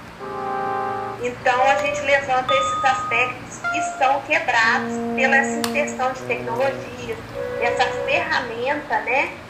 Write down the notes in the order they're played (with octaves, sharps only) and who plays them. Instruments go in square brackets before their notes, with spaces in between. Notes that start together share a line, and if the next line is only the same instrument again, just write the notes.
[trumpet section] G#3 C4 G4
[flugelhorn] D5
[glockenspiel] D#6
[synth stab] F5
[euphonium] A#3
B2
[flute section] B4 C#5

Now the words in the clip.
Então a gente levanta esses aspectos que estão quebrados pela essa inserção de tecnologia, essa ferramenta né,